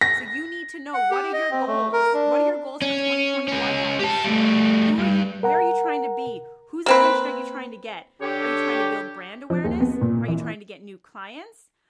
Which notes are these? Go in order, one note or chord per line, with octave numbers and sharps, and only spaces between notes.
A#6
F#5
G4
D#5
C4
A3
A#4
D4
C#4
C#2 C#4
G4 A5
G3 A3
G2
A#4 F#5 A#5
A#3 C4 B4
D3 G4 A4 C#5
F3
D#2
B3
A#2
E3